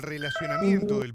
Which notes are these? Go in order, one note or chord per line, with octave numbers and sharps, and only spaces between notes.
G6
E5
G3
G#3